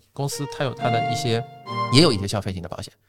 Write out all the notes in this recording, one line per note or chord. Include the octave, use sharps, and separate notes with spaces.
A#4
C3 D#3 A3 F5
A#2 G3 A#3 C6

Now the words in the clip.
公司它有它的一些，也有一些消费型的保险，